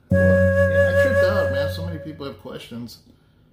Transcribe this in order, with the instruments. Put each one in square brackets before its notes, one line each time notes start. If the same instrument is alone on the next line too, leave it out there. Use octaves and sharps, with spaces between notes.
[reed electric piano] F#2 [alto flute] C#5